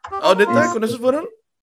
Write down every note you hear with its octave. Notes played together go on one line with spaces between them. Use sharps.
G4
D#4
A#4
F4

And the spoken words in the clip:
¿Ah, neta? ¿Con esos este, fueron?